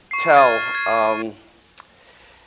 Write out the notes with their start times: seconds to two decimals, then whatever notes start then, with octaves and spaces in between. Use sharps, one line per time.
0.11 C#6 C7
0.34 F6 G#6 A6 D#7
0.75 G#6 C7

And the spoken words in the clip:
tell, um,